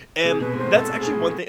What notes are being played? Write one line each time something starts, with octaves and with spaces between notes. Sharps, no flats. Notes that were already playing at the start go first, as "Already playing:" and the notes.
C3 G#4
B2 B4
G#2
A2 C5
G#2 A4
A2
G#4
A2